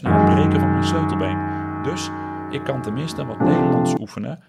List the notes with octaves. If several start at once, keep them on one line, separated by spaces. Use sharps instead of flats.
F#2 D#3 G#3
C3 F3 A3 D4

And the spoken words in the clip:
na het breken van mijn sleutelbeen. Dus ik kan tenminste wat Nederlands oefenen